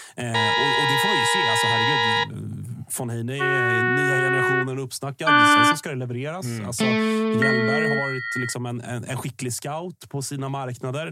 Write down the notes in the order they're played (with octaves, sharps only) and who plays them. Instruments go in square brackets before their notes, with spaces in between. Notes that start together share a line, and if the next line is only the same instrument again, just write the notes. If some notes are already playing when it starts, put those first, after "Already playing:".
[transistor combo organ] A#4 G#5 A#5 B5
[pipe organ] F#4
D4 D6 F#6 G6
[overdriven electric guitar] A3
[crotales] F6 A#6 B6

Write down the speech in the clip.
Eh, och, och, det får vi ju se. Alltså, herregud, von Heine är nya generationen uppsnackad. Sen så ska det levereras. Mm. Alltså, Hjelmberg har varit liksom en, en, en, skicklig scout på sina marknader.